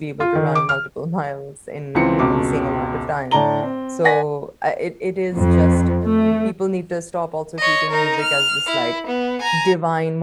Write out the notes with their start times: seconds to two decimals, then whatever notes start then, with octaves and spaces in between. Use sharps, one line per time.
0.20 F4
0.35 D#3
0.55 D6
0.69 F6
1.95 C#2 E3 F3 C4 C#7
2.19 F1 C#2 B2 D6
3.31 A2 D3 D5 A5 A#5 G7
3.63 C4
4.04 D5 F#5 G#5 A#6 B6
5.35 F2
6.05 A3
7.58 C#5 D#5
7.90 D#4 A#4
8.20 F6
8.67 E4
9.07 B3
9.39 G#5 A#5